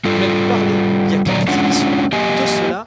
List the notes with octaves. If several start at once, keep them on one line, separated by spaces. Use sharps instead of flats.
G3 F4 A4
A#2 D3 F#3 C#5 D5 A#5
G#3 C#4 D4 F4 C#5 F#5
A#3 G4 D#5 G#5